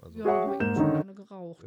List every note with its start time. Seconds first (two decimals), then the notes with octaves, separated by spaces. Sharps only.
0.25 F#4 G#4 C#5 E5 F#5 C#6
0.45 C#4 G4
0.60 G#2 A#3 G6 E7
0.76 D3 D#3 C#4 D#4